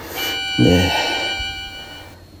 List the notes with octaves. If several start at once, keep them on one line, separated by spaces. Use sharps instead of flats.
G5 F#6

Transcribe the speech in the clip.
で